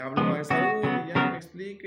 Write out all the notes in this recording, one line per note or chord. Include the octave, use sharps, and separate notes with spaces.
C#3 F3 G#3 B3
C#3 F#3 B3 F#4
C#3 F#3 B3
C#3 F#3 B3 A#4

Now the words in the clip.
hablo a Saúl y ya me explica